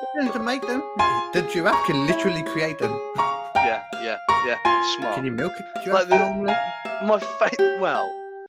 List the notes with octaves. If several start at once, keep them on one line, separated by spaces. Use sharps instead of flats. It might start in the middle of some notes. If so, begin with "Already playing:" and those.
Already playing: C5 G5
C#5
G#4
F4 G#5 C6
G#4
C#5 A#5 C#6
E4
C#5
G#4
F5 A#5 C#6
F5 G5 A#5
F5
A#4 A#5 C#6
F4 G#5 C6
F4
F5
F5
E5 G5 A#5
F5 G#5 A#5
E5
C#5
G4
G5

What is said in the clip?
And to make them, the giraffe can literally create them. Yeah, yeah, yeah. Smart. Can you milk a giraffe Like the- normally? My fate. Well,